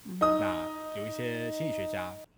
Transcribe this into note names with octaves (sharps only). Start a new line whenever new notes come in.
D#4 D#6